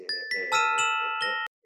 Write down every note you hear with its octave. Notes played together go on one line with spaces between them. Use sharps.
A6
B6
A5 E6 F6 B6 D#7 E7
E6 E7 F#7
A#6 G7